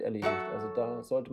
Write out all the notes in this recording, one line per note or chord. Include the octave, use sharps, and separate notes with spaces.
F#3 F#4 A4 E5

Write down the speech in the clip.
erledigt. Also da sollte